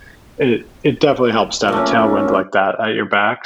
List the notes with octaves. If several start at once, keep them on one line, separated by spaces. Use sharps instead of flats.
F3 A3 A#3 C#4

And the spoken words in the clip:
it, it definitely helps to have a tailwind like that at your back.